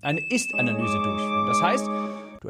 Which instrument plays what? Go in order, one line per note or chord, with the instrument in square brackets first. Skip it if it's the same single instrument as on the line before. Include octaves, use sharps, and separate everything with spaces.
[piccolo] E7
[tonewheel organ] G#3 D#4 C#5
[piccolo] D6